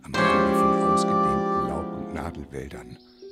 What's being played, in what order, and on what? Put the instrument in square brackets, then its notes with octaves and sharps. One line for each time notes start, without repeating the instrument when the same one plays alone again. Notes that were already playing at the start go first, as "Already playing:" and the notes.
[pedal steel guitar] F3 G#3 E4 [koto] C#4 C5 [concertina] G4 D5